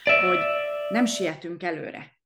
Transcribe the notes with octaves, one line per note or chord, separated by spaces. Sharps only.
D5 E5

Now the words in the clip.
hogy nem sietünk előre.